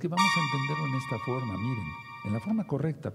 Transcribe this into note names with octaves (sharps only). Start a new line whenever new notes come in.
A#5 C#6 D6 A#6 D7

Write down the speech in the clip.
que vamos a entenderlo en esta forma, miren, en la forma correcta,